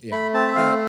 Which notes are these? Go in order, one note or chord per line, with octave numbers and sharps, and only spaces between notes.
A3 B5
C4 A5
E5
A3 F5